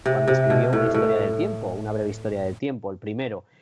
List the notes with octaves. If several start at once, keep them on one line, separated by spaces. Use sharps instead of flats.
C3
C3
B2
A2
A2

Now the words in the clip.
cuando escribió una historia del tiempo, una breve historia del tiempo, el primero.